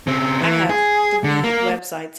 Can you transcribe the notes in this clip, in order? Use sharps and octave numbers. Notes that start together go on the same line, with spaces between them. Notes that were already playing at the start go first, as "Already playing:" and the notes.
C#3 C4
E3
G#4
D3
A#3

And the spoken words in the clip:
I have three websites